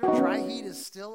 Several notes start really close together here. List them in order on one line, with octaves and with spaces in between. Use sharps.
F#4 D#4 B3 C#4